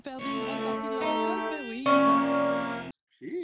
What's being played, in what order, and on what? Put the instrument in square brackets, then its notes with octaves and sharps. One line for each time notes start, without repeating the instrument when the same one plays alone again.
[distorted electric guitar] C#2 C#5 [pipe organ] A3
[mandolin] D#4 [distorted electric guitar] G4
[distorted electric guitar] C3 F3 [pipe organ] A#3 [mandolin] C#4 [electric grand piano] D5